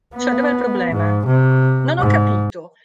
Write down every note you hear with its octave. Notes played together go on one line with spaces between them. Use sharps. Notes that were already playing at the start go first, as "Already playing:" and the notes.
B3
G#2
C3
G#2